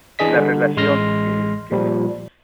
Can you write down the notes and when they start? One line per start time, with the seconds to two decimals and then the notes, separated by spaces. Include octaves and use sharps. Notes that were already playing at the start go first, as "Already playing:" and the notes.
0.19 E3 D4 G#4 D#5 B6
0.36 D3 G3
0.77 A1 G#3 C6 F6 A#6
1.72 A#2 F3 G3